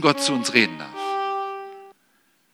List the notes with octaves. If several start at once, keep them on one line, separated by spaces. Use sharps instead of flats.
C#4
D#4
G4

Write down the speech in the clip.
Gott zu uns reden darf.